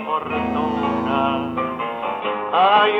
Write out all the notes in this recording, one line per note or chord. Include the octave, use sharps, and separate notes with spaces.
E2 A2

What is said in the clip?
fortuna. Hay